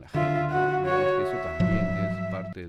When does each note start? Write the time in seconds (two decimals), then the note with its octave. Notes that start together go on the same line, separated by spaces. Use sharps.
0.14 D3 F4 E5
0.50 F#4 F#5
0.84 F#4 C#5
1.21 E5
1.60 G#2 F3 F#3